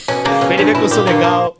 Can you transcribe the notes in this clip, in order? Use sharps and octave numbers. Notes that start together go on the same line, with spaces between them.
B2 C#4
C#3 A#3
B2 C#4
G2 C#4
B2 E4
A#2 G4
G2 A#3
A#3